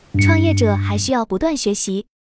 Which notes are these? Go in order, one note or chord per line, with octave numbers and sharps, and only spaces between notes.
G2 C#7